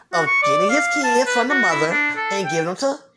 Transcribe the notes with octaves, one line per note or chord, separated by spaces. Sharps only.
F#4
C#6
D5
F5
A5
B4
F#4
E4
D4
A4
G5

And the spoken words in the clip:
of getting his kids from the mother and giving them to